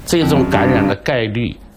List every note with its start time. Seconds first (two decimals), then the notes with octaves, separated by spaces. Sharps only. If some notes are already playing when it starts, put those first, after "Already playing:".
0.22 F2
0.36 F#2
0.52 G2
0.69 C#3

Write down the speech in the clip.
这种感染的概率，